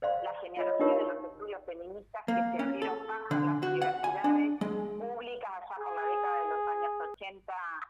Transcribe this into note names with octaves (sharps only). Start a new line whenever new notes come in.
C5 D5 F5 C6
F4 C#5 D#5
D4 D#4 F4 G4 A#4 C#5
A#3
C#4
A4
D3
F#4
F#5
G#5
D4
G#3
G#4